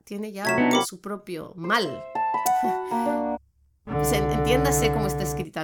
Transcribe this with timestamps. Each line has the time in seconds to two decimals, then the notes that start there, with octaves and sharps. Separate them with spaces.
0.45 C3 F#3 A3 F4 F#4 G#6 B6 E7
0.58 B3 D4 D#4
0.71 C4 G4 A#4 F5 F#5 B5 D6 C#7
1.64 C5
1.85 E5
2.15 A5
2.34 B5
2.45 F#5
2.64 F#4
2.91 A#3
3.06 D4
3.89 C2 D3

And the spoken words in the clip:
tiene ya su propio mal. Entiéndase cómo está escrita